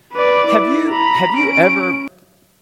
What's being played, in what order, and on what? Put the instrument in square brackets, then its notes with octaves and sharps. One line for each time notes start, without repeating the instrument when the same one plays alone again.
[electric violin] B4 D5
E4
A#5 B5
C#4 D7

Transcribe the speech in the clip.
Have you, have you ever